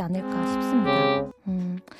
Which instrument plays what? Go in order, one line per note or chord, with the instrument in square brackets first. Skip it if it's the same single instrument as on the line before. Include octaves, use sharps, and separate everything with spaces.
[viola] G#3 C4
[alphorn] C#3 [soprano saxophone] G4